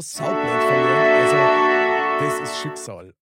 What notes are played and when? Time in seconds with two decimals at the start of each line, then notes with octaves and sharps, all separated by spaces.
0.16 A#3 D4 F#4 A4 E5